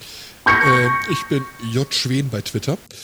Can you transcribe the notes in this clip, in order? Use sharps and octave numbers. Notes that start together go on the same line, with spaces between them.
C#6 G6 A#6 C#7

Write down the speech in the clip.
Ähm, ich bin J. Schwen bei Twitter.